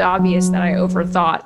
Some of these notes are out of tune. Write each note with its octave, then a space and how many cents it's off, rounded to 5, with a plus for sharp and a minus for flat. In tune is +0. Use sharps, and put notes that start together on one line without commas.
F#3 -20